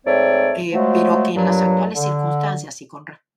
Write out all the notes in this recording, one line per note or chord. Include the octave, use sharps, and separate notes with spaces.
G#2 A3 C4 C#5 D5
F3 F#3 G#3 A3
G2 A#2 F#3
D3